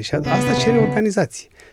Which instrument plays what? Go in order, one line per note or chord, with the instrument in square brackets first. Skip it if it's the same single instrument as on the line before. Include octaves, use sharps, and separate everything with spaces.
[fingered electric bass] D3
[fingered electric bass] C#3 [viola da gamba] B3
[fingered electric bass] C#3
C3
C#3
D3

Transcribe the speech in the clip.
Și asta cere organizație,